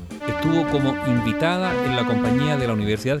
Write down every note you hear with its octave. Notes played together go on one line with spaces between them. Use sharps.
D4
B3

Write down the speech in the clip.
estuvo como invitada en la compañía de la Universidad